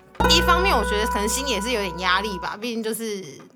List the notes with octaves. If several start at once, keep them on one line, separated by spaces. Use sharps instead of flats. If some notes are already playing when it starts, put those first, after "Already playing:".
B1 F#3 B4 A#5 F6